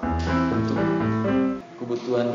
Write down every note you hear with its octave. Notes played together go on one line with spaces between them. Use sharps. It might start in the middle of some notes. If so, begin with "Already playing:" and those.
E2
E3 C4 E4
A2
E3 G3
A2
G3 C4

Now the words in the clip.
untuk kebutuhan